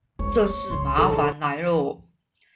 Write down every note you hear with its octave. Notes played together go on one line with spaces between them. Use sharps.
G#3 A#3 C#5
C#2 C6
A#1 D#4 A4 A5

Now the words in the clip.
真是麻烦来了。